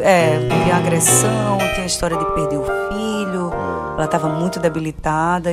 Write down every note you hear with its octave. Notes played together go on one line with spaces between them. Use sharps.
B2
A#1 F#2 E3 G3
B1 C4 F#4 F#5 A5
D#5 E5 G5
G3 A4 D6
G4 F5
D4
F4 A#4 C5
D#4 D#5
D#4 E4 F5